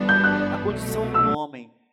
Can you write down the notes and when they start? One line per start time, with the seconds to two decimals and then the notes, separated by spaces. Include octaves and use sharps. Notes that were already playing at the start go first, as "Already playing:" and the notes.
Already playing: G1 G2 E3 B3 D4
0.09 G6
0.24 F#6
0.69 C2 B2 F#3 A3
1.14 E6